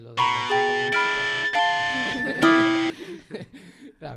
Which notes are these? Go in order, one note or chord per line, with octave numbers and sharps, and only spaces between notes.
B2 A#5 B5 C#6
G#4 G5 A6
D4 E4 B5 F6 D7
D4 F5 A5 C6
E4 E5 G5 D6 D#6 F6